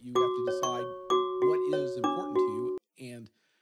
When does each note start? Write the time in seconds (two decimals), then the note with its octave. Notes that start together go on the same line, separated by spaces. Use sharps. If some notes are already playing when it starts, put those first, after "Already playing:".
0.15 F#4 D6
0.47 C#5
0.63 C#6
0.79 C#5
1.10 F#4 D6
1.42 F#4
1.73 C#5
2.04 D4 D6
2.36 F#4